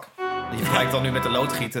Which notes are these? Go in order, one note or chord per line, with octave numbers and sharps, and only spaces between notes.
E2 C3 G3 B3 D4 F#4
E4
G2 D3 F#3 B3 E4